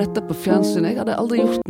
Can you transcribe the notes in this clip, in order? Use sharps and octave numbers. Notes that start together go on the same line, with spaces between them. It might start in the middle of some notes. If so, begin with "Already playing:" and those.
Already playing: F3 G#4
G#3 D#4 G#4 D#5
A#3 F4 C5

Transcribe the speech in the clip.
dette på fjernsyn. Jeg hadde aldri gjort